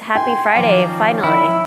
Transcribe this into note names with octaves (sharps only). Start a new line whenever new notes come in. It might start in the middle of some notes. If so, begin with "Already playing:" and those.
G5 G#5 C6
D#3 F3 D5 F5 A#5
C#4
E4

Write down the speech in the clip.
Happy Friday, finally.